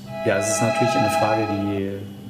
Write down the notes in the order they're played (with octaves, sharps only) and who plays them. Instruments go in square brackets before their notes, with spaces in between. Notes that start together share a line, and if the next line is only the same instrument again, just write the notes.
[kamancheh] E5 G#5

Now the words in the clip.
ja, es ist natürlich eine Frage, die